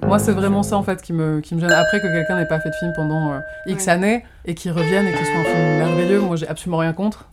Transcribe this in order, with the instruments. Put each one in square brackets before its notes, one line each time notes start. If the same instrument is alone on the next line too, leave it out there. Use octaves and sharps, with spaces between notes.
[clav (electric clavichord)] G#1
[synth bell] D#5 G6
[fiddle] A4
[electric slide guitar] D3 A5
B3 F4 C#5
[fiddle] C5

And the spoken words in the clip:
Moi, c'est vraiment ça en fait qui me, qui me gêne. Après que quelqu'un n'ait pas fait de film pendant euh, X années et qu'il revienne et que ce soit un film merveilleux, moi j'ai absolument rien contre.